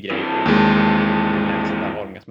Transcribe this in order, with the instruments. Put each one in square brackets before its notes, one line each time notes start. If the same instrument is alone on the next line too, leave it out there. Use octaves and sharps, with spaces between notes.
[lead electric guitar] E3 C4
[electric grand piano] D#2 G#3